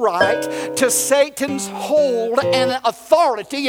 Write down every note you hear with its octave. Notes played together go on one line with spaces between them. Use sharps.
C#3 D#4 B4 D5
G3
F#3
A#2 F3